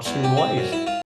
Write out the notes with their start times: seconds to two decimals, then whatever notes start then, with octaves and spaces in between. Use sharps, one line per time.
0.06 E2
0.24 G4
0.37 C4
0.57 F#2
0.72 E4
0.87 F4